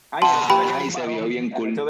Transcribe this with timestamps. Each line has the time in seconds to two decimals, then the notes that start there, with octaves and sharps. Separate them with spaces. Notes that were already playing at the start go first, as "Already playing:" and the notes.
0.22 F#5 A5 C6
0.50 G4 G5 B5